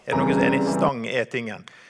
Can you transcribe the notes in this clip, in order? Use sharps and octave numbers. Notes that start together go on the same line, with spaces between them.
F2 C#3 E3 G3 A#5
C#3 E3 G3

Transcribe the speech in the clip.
Er det noen som er enig? Stang er tingen.